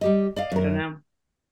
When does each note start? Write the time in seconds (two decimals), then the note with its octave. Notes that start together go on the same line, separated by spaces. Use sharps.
0.01 G3 G4 D#5
0.36 D5 D#5 F5
0.52 F#2 A#4